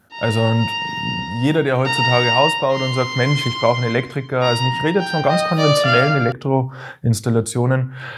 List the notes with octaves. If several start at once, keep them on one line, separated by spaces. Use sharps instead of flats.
A#5
A#5
C6
A#5
G5
D#5
D5
F5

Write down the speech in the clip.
Also und jeder, der heutzutage Haus baut und sagt, Mensch, ich brauche einen Elektriker, also ich rede jetzt von ganz konventionellen Elektroinstallationen,